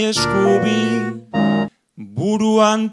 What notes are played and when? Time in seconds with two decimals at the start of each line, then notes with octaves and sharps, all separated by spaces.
0.16 D2 A#2 D4 A#4 D5
0.45 F#4 B4 D5 F5
1.34 F#2 A#2 D#3 G#3 C#4 F5 A#5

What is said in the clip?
eskubi, buruan